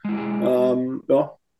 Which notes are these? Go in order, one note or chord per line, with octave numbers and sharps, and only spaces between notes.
G#3 E4 G4 G#4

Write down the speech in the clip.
Um, ja,